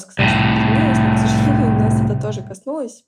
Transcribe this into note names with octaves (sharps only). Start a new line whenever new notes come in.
C2 A2